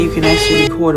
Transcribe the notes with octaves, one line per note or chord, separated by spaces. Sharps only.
G#4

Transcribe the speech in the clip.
you can actually record